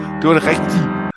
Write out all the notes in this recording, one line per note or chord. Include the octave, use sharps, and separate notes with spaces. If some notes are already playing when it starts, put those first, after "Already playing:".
Already playing: D#2 D#3 G3
G1 F2 D#3 G3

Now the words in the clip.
Det var det rigtige.